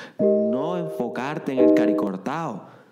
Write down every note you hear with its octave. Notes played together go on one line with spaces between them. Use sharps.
G4 A#4 D#5
D#4 G4 B4 D#5